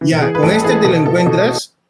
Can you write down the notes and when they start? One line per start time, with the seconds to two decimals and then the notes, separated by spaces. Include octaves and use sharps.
0.01 E3
0.22 E3 G#4
0.35 B4
0.43 A1 A4
0.64 E3 G#4
0.84 B2 A4
1.06 B2 A4
1.26 B2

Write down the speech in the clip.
Ya, con este te lo encuentras